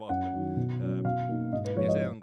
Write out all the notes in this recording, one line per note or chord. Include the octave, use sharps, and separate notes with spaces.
F#2 F#5
D#3 F#3
B2
F#3 C#4
B2 F5
A#3 D#4
G#2 D#5
B4
F3 G#3 C#5
D#5